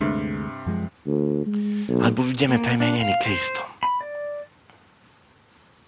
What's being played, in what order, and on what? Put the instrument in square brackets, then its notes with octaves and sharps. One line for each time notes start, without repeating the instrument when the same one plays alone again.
[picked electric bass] D2 G#3 A3 [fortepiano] G2 C3
[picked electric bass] F#2 F3 G#3
[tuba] D2
G#3
B1
[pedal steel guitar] A#3
D4
F5
C5
B5
D5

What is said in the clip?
Ale budeme premenení Kristom.